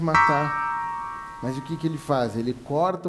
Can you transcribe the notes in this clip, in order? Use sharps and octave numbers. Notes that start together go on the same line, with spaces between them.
A#5 C#6 D6 E6 G6 B6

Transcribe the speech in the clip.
matar. Mas o que, que ele faz? Ele corta